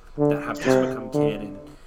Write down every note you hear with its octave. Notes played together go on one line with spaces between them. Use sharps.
D3
C3
D3